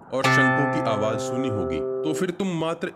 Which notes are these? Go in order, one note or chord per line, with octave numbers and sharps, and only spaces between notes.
C3 A5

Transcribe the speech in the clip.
और शंखों की आवाज़ सुनी होगी। तो फिर तुम मात्र